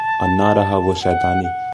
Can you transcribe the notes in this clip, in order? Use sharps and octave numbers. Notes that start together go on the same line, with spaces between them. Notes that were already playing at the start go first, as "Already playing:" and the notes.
Already playing: A5
F#5
F#5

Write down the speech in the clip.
और ना रहा वो शैतानी